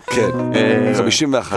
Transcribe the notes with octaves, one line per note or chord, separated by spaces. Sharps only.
B2 B4
C5
B2
D#4
B2 D4
B2 B3
C4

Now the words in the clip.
כן, אה, 51.